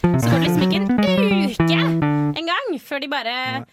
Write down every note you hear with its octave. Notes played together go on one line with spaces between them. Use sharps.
F3
C3
A#2
E3
F3
F#3
G3
B3
G#3
F#3
G3
G3
E3
D3